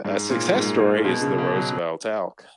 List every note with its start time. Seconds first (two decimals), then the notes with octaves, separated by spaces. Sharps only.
0.05 G#2
0.30 A#2
0.55 G#2
0.80 G#2
1.04 B2
1.21 C#3
1.38 B2
1.56 F#3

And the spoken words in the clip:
A success story is the Roosevelt elk.